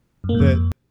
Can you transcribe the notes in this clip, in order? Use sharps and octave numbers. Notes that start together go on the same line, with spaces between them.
F#2
A#3
G#2
F2